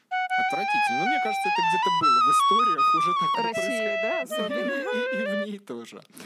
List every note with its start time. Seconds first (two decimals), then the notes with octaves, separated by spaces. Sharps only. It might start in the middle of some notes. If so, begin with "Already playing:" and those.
0.11 F#5
0.30 F#5
0.49 G5
0.68 G#5
0.87 G5
1.06 F#5
1.25 G5
1.44 G#5
1.55 A#5
1.63 A5
1.83 B5
2.02 E6
2.21 D#6
2.40 C#6
2.59 D#6
2.78 D#6
2.97 D6
3.16 C#6
3.35 A#5
3.53 E5
4.30 D#5
4.50 D5
4.68 C#5
4.82 C5
4.87 B4
5.07 C5
5.26 D5